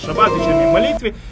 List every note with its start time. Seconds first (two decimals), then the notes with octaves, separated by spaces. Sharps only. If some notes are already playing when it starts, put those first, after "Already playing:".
0.03 D5
0.15 A#4
0.27 C5
0.38 E4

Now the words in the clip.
шаббат, вечерней молитве.